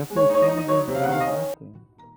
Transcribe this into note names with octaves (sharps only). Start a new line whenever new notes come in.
G#3
C#5
D#4 C#5
D#5
D#4
D#5
F#3 C#5
C3
F5
F#5
D#3 F5
D#5
C#4